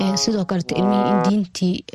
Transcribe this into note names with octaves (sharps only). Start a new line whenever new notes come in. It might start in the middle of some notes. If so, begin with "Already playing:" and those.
Already playing: C#3
B2